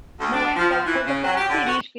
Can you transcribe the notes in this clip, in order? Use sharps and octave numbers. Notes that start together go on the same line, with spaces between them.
D2
D4
F3
F3
E3
C#3
F#3
G4
D3
F#4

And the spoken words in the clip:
não é aquela coisa característica.